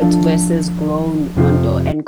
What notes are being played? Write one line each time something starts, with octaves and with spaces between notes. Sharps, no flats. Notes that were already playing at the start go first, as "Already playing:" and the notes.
Already playing: F3 A3 D4 F4 A4
F2 C3 F3 A3